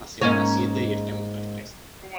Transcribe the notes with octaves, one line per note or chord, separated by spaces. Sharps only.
G#2 A#3 C#4